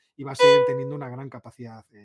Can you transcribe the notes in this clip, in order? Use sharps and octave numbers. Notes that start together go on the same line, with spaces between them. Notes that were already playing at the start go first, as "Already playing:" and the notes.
B4